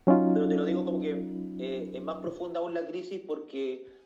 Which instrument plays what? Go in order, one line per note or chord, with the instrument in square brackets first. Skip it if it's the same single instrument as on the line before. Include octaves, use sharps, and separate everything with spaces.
[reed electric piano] F#3 C#4 D#4 F4